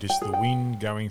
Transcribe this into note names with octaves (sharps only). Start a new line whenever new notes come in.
G5
G#4
G5